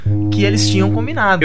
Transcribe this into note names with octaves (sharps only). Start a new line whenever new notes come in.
G#2